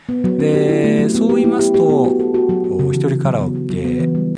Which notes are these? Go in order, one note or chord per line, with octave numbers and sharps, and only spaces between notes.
B3
F#3
C#4
G4
E4
A3
F#3
B3
G4
E4
G4
G4
B3
F#4
A4
F#4
F#3
F#4
C#3
E3
F#3
F#3
B3
B3
F#3
B3
E3
G3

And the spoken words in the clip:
でそう言いますと一人カラオケ